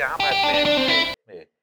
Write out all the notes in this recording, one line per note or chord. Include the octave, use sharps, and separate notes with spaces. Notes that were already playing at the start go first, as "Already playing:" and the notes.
G4
G4
D4
D4
D4
C4
E4